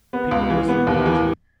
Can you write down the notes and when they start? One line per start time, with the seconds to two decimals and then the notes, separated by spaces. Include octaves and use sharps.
0.13 B3
0.31 C#2
0.50 E3
0.68 B3
0.87 D#2
1.06 E3